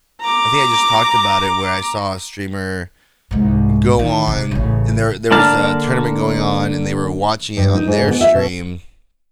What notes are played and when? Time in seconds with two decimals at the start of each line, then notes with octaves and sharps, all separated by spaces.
0.21 A#5 D6
3.31 C2 G#2
3.99 D#3
4.28 C3
4.51 A1 C#3
5.31 D3 A#3 D4 A5 F6
7.57 G2
7.75 D#4
7.88 G#2
8.08 B3
8.21 E5
8.35 B2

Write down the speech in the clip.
I think I just talked about it where I saw a streamer go on and there there was a tournament going on and they were watching it on their stream